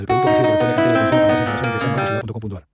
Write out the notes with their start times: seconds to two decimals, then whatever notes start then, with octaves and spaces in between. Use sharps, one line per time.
0.09 F#4
0.26 D#4
0.44 D#4
0.60 B3
0.78 E4
0.95 C4
1.12 D#4
1.29 B3
1.46 A#2
1.63 A#3
1.81 C#3
1.97 G3